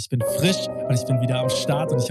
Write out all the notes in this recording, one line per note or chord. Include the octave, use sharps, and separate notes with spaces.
C#5
B2 G3 C4 D#4 G4 D5
D#5
D#5
E5
D#5
E5
D#5
C5
C#5
C5
A#4
B4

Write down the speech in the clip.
ich bin frisch und ich bin wieder am Start und ich